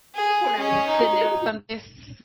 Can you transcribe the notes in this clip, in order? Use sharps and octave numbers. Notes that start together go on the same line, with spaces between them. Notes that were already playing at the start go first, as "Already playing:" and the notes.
G#4
C#4 D#5
D#4